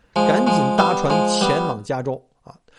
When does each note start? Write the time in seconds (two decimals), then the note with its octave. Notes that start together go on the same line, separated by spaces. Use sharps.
0.16 F3 G#3
0.47 F3 G#3
0.78 G3 B3
1.10 F3 G#3
1.41 G3 B3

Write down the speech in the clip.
赶紧搭船前往加州啊！